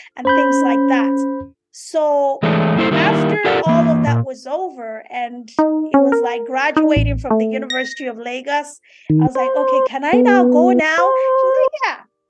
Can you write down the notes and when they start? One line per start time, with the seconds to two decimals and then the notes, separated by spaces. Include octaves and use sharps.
0.25 C#4 C5 B5 G6
2.43 E3 G#3 A3 D4 C#5
2.76 G3 A#3 E4 A4 C5
2.91 D#3 G3 A#3 E4
3.45 F4 G4 A4 A#4 D5 F#5
3.66 E3 A#3
4.07 A#2
5.59 D#4
5.94 C#4
6.12 A#4
6.77 D#4
6.96 A1
7.31 A3
7.70 A#6
9.10 D#3
9.35 C5
10.13 B3
10.98 C5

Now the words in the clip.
and things like that. So after all of that was over and it was like graduating from the University of Lagos, I was like, okay, can I now go now? She's like, yeah.